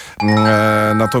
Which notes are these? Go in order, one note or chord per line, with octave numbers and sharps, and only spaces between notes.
G#5
A#6
E6
G6